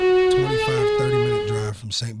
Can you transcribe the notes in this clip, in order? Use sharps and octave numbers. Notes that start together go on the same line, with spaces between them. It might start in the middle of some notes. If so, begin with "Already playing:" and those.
Already playing: F#4
A4
G#4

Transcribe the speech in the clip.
25, 30 minute drive from St.